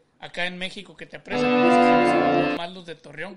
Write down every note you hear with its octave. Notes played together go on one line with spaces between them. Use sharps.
B3 D4 A4
F4
F2